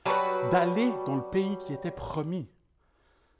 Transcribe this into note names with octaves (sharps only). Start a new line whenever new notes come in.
F#3 G3 F#4 B4 A5 C#6